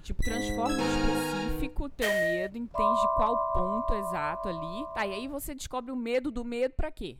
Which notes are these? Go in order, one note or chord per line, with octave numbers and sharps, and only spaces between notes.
G#2 B6
E6 G#6
D#3 B3 G#5 A#5 F6
D#5
D5 E5 B5 C6 D6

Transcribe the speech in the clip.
Tipo, transforma em específico o teu medo, entende qual ponto exato ali. Tá, e aí você descobre o medo do medo pra quê?